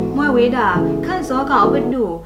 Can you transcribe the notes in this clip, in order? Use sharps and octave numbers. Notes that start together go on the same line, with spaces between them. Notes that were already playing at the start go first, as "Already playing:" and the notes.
Already playing: G#2 E3 B3 F#4 A4
C#3 E3 A3 E4 G#4
D3 F#3 B3 E4 A4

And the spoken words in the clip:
မွဲဝေးတာခန့်စောကောင်ပတူ